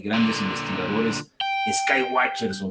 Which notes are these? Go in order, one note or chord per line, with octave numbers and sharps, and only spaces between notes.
A#2 D3
G5